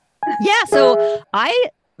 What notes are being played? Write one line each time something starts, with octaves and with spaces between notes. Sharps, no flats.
G#5
G#4 E5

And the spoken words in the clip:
Yeah. So I